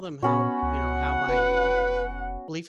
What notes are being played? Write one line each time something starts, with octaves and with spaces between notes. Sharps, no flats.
A#2 B3 C#4 F#4
C#2 F#5
F1 B4